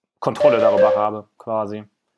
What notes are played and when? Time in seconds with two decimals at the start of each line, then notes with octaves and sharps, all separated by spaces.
0.40 D5
0.59 D5
0.77 C5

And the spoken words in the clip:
Kontrolle darüber habe, quasi.